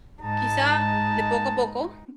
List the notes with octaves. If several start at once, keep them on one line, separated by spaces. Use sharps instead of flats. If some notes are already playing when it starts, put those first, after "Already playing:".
G#2 G#3 D#4 A5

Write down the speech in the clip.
quizá de poco a poco,